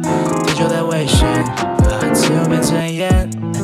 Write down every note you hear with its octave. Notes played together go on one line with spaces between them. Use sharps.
D2 D3 A3 C4 A5
D6
C6
D2 D3 A3 C4 A5
C2 C3 F3
D6
C6
A5
G5
C2 C3 F3 F5
C5
D5
D2 C3 F3 A3 D4 C5
C3 F3 A3 D4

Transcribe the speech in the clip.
地球在危险，把自由变成烟。